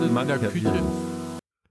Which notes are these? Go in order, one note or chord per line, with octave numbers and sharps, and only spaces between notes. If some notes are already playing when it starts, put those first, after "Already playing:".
Already playing: A2 F#3 B3
F#2 E3 B3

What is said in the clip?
denn in der Küche